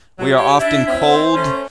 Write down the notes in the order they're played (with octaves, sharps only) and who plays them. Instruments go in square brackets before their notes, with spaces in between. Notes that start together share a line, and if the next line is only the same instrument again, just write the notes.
[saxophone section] F#3
G4 C#5
[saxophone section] D4 E4 [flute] E5
[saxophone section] C4 C#4 E4
[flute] C5
[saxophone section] A3 C#4